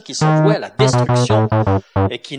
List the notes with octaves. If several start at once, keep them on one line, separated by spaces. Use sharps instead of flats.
D#3
C3
B2
B2
A2
A2
G2
G2